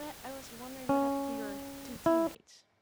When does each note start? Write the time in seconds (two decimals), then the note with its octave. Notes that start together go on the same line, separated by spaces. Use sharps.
0.89 C#4
2.06 E4